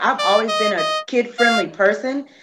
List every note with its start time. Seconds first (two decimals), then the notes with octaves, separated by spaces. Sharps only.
0.19 D5
0.48 D#5
0.78 D#5
1.39 F5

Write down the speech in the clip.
I've always been a kid friendly person.